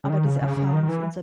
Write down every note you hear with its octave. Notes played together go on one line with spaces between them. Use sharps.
C#3
D#3
C#3
C#3
C#3
D#3
D#3
E3